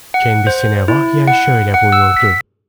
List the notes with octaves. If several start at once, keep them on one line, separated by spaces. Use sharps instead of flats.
F#5
C5
E4
F#5
F#5
E6
B6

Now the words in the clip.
kendisine vahyen şöyle buyurdu.